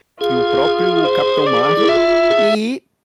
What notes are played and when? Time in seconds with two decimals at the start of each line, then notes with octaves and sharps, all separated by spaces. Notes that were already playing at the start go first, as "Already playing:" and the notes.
0.20 F4 G#4
1.04 C5
1.47 D5
1.77 E4
1.88 F4 E5
2.30 G#4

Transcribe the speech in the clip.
que o próprio Capitão Marvel. E